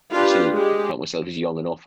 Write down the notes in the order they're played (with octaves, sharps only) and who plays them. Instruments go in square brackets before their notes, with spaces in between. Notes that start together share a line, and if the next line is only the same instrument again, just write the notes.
[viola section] D4 F4 G4 B4
G#3 G4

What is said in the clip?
I still count myself as young enough.